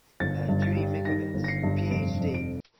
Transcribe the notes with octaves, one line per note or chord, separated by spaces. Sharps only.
G1 A6
G2
A6
G3
D#3 A#6
G1
A#6
C7
G2
F1 D7
F2
D7